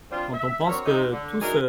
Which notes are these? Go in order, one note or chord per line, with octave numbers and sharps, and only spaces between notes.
F3 C4 D4 F4
E5
C4 D4 F#4 A#4 C#5
C3 D#4
D3
E3 F#3 D4 D#4 G#4 A#4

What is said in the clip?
quand on pense que toute